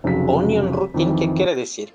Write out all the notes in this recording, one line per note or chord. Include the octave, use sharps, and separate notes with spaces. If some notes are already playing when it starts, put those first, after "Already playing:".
F1 C#3 F#3 B6
F2 D#3 E3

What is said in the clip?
onion routing, ¿qué quiere decir?